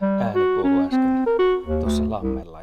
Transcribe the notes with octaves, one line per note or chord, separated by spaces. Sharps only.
G3
F#4
C#4
C4
A#4
F#4
D#2
D2
C2